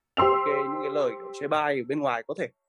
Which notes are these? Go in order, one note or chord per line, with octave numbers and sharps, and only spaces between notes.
G4 C5 C6 E6 F7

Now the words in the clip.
ok những cái lời kiểu chê bai ở bên ngoài có thể.